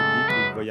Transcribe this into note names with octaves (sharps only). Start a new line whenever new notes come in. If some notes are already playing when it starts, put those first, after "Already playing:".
Already playing: F#2 C#3 G#3 C#4 G#4 A4
F#2 B4